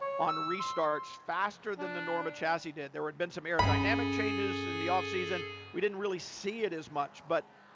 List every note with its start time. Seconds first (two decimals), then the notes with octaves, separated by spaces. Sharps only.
0.01 C#5
0.28 E6
0.60 C6
1.78 D4
3.59 G2 C#4 G#4 A4 G#5 B5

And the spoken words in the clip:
on restarts faster than the Norma chassis did. There had been some aerodynamic changes in the offseason. We didn't really see it as much, but